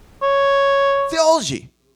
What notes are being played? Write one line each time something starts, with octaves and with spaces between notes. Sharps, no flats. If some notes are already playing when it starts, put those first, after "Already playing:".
C#5